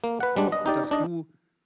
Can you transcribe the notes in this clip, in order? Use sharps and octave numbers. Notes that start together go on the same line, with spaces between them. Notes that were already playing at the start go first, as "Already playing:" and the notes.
A#3
B4 F#5
G3 G#3 D4
D#5
D#4 G4 D5
D4 D#5